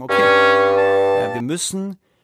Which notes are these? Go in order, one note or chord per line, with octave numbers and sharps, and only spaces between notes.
G2 C#4
A5